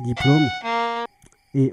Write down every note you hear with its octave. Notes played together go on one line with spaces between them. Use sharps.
F#5
A#3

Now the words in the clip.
diplômes. Et